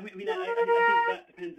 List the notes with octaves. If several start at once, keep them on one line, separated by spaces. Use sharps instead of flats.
A4
F#4
A#4
A#4
A#4